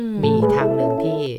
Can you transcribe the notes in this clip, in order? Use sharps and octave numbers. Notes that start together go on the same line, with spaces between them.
A2 A4
G#3 G#4 B4
E4 A4
C#4
E4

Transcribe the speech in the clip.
มีอีกทางหนึ่งที่